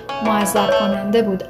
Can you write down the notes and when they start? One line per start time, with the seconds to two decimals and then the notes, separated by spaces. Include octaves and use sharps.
0.09 C#4
0.25 E3
0.41 C#3
0.56 A3 B4
0.69 A3 C#5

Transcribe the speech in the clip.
معذب کننده بود.